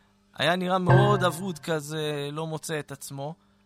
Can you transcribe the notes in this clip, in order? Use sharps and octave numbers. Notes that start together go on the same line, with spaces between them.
C3 F4 C#5 A5 G6